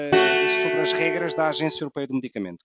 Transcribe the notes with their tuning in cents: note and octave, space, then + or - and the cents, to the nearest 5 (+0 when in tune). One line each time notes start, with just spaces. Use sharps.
A3 +0 F#4 +0